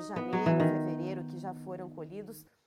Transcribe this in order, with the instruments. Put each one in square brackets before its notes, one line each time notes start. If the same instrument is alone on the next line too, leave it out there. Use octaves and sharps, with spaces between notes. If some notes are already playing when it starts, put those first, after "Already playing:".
Already playing: [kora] D#4
B3
F#3
E3
D#3